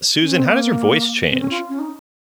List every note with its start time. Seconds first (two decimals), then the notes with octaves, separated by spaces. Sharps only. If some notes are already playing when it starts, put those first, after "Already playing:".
0.21 C#4
0.33 C4
0.45 A#3
1.31 C4
1.40 C#4
1.51 F4
1.69 C#4
1.79 D#4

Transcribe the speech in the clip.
Susan, how does your voice change?